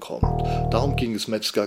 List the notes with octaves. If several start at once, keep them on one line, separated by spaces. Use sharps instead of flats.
D#1